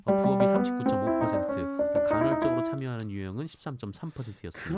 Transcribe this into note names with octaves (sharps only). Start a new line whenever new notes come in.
G3
G3
G3
B3
C4
E4
D#4
D4
C#4
D4
D4
D#4
E4
D#4
E4